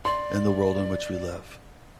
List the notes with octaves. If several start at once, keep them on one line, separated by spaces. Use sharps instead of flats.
D5 C6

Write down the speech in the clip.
in the world in which we live.